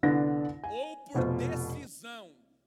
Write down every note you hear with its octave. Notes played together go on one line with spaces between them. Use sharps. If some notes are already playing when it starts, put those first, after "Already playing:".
C2 D3 B3 D4 A#6
G#5
F1 B2 F4 C5